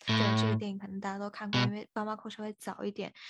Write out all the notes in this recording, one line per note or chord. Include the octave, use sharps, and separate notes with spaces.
A2
B2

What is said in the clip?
对，这个电影可能大家都看过，因为巴马扣稍微早一点。